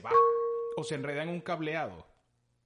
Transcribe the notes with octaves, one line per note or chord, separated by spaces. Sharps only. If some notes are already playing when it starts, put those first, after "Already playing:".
A#4 C#6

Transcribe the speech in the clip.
va. O se enreda en un cableado.